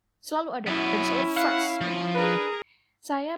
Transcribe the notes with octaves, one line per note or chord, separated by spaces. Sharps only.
F#2 B3 C#4 E4
F5 F#5
F3
D4 G#4 A#4 B4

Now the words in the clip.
Selalu ada dan selalu fresh banget. Saya